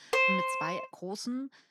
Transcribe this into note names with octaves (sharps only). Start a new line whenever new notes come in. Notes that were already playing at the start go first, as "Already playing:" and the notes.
C5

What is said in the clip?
mit zwei großen